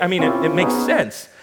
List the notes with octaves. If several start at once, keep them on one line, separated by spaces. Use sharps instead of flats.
C4 C#4 E4 F4 G4
B3 C#4 D#4 F#4 G#4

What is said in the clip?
I mean, it, it makes sense.